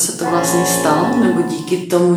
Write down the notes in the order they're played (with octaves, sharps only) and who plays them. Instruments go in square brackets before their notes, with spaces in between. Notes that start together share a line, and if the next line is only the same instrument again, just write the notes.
[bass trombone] A#1 [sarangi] C#4 [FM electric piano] F#5 B5 C6 [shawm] A5